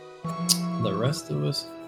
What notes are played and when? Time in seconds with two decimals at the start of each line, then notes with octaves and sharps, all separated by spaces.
0.25 E3 F3 C#6